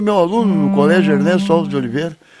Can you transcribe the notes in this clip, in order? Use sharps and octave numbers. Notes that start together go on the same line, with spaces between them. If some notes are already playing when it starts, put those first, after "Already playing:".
G3